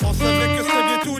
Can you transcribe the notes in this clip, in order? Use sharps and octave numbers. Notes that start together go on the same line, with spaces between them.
D4
D#4